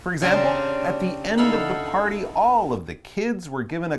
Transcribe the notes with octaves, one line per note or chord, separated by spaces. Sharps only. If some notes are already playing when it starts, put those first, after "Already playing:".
C#3 C4 D4 G4 D5 A#5
D#4 E4 A4 F5 F#5 B5